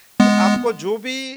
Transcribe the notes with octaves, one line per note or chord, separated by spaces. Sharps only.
G#3 B3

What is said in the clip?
कि आपको जो भी